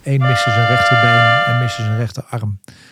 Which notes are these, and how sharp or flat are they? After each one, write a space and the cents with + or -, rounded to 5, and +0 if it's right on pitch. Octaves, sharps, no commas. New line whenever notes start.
D5 +20 F5 -5